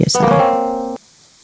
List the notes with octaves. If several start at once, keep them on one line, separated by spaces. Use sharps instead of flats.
B3
A#3
C#4
C4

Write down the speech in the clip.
yourself.